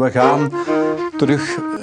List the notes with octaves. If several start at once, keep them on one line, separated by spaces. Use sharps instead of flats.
C3 A#4
C5
A#4
F4
D#3 F4
D#4
F4
F4
D#4
D#4
D#4
F4
D#4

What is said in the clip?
we gaan terug